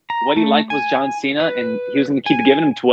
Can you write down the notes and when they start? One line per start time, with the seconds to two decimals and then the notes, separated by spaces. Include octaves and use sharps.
0.10 A#5
0.36 A3
0.70 G#5
1.40 B4
2.26 G#5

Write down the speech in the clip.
what he liked was John Cena, and he was going to keep giving him to